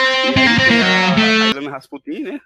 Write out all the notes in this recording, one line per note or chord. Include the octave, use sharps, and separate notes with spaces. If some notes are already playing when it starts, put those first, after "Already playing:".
Already playing: C4
C4
A#3
C4
A#3
F#3
A3